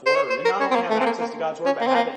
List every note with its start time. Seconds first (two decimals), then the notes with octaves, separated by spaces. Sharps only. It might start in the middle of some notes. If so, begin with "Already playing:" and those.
0.06 C5
0.16 C#5
0.30 C5
0.45 A#4
0.60 C#4
0.71 C4
0.75 A#3
0.90 A3
1.00 C4
1.06 A#3
1.21 A#3
1.66 C#4
1.81 A#3
1.87 C4
1.95 A#3